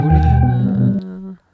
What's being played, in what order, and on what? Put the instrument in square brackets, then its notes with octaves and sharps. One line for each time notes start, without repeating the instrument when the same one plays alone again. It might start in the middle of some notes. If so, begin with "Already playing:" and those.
Already playing: [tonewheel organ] D#3 G5
D#2
B2
B3
G3
B2